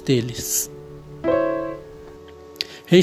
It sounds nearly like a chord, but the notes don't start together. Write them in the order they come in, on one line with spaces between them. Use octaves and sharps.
E4 C5 C#5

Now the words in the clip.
deles. Em